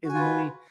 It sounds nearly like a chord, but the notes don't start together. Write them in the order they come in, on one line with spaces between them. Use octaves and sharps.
F#4 G#5 F4 B4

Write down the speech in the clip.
es muy